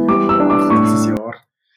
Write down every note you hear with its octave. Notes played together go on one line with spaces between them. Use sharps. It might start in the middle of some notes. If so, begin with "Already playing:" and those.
Already playing: E3 B3
G3 D6
E6
D4
D6
A2 C#6